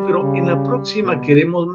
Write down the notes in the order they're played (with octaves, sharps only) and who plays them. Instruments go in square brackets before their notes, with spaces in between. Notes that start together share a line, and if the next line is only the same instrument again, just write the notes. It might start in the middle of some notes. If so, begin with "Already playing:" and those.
Already playing: [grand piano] G3
[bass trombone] C#3
B2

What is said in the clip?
pero en la próxima queremos